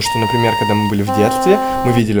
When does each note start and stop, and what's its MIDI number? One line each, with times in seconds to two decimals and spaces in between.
0.05 0.89 82
1.07 1.98 60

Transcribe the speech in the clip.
что, например, когда мы были в детстве, мы видели